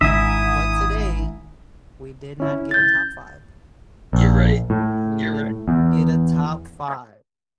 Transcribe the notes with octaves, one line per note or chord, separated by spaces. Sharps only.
G#1 D#3 D4 E4 E5 D#6
C#4 E4
G6 A6
A#1
A2
E2